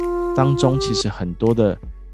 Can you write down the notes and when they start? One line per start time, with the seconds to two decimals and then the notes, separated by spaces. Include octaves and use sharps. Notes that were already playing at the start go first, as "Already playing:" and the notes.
Already playing: F4
0.72 G4